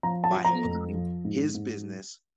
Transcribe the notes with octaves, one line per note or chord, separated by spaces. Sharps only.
F3 A#5
A5
F3
A#5
F2
F3
G#2
G#2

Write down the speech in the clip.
by Mhm. handling his business